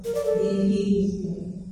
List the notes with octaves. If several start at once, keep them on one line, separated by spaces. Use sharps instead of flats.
A#4
D5
A4